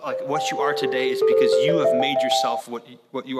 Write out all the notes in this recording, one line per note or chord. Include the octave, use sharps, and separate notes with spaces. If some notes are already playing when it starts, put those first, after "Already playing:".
C5
G5
A4
G4
G4
A4
C5
A4
C5
D5
E5
G5
E5
G5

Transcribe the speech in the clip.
like what you are today is because you have made yourself what you, what you